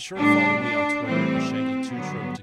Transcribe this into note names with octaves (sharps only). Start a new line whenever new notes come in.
A2 G3 D4
D4
A2 E3 G3 C4
C4
G2 D3 F#3 B3